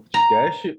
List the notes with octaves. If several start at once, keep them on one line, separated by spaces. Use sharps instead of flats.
A#5